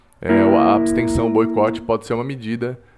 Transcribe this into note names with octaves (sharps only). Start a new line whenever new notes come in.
A#3 E4 A#4